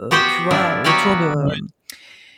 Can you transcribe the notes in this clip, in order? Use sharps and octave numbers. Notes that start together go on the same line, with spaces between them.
B3 F#4 G4 C5 F#5 G5
F3 D4 E4
F#3 B3 F#4 G4 B4 F5